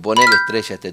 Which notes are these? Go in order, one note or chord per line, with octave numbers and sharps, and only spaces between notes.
B5
B6
F6
G6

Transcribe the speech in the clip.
ponele estrella a este